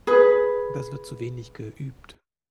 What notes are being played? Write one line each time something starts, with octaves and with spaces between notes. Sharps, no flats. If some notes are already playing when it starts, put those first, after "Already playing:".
G#4 B4